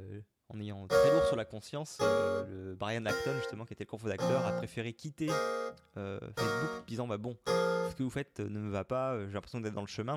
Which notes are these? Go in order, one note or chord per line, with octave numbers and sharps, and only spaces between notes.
F#3 A#3 D#4 A#4 C#5
A#3 C#4 G#4
C4 F4 A#4
A#2 F3 C4
A#3 D#4 G#4 C5
F#3 A#3 D#4 A#4
F3 A#3 F4 G#4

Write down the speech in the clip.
en ayant très lourd sur la conscience, le Brian Acton, justement, qui était le cofondateur, a préféré quitter euh, Facebook disant bah bon ce que vous faites ne me va pas euh, j'ai l'impression d'être dans le chemin